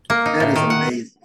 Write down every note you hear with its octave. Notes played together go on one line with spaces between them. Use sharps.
A#3
D#4
A2
D#3
F#5